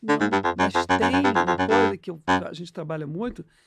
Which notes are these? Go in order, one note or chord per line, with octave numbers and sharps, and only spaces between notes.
D3
G#2
G2
F2
F#2
F2
F#2
F#2
F#2
G2
F2
F2
F#2
G2
F#2